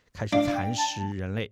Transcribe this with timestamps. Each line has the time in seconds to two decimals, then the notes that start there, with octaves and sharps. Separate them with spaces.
0.32 D4 F5
0.55 G5
0.77 A5